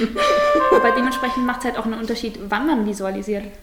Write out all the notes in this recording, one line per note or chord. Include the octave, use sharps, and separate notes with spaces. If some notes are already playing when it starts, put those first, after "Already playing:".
D5
C5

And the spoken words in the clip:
Aber dementsprechend macht es halt auch einen Unterschied, wann man visualisiert.